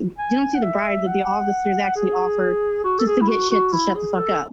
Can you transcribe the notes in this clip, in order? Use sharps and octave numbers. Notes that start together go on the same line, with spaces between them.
G#5
F#5
E5
F#5
G#4
F#4
A4
G#4
E4
F#4
F#4
E4
G#4
A4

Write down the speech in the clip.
You don't see the bribes that the officers actually offer just to get shit to shut the fuck up.